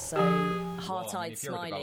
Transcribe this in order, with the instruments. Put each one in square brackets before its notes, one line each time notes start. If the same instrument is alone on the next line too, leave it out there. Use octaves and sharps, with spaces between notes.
[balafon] F3 G4 [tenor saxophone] G#4